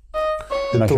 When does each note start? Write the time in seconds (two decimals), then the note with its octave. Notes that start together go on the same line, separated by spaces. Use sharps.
0.15 D#5
0.51 C#5